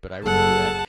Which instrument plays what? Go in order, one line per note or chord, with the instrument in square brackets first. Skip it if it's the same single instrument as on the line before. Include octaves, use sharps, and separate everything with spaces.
[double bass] F#1 [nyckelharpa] G#4 F#5 [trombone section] A4 [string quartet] A5